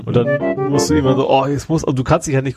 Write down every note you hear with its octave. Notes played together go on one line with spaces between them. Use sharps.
C#3 E3 G3
C#3 D5
G3 C#4 F4 A#4 E5
C#3 G4
G3 C#4 F4 A4 A#4
F2 A#4
C#3 G3 C#4 G4